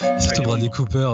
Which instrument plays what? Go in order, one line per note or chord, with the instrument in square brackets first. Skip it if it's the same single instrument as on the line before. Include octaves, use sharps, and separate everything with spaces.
[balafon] F#3 B3 C#5 F5